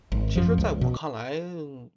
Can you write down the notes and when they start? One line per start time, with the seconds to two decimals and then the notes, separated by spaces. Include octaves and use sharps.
0.12 G#1
0.36 F#2 F3
0.58 C#2
0.81 B2